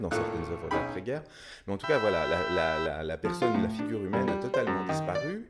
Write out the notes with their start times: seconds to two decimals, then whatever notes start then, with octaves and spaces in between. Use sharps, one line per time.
0.11 G#1 A2 A#3 F4 A4 F#6
0.71 B1 C#4 D#4 G#4 G5 B5
1.84 E5 G5 B5
3.25 F3
3.42 F4
3.55 A2
3.79 D4
4.13 G2
4.28 G3
4.54 C5
4.67 F#2
4.89 D#3
5.15 D5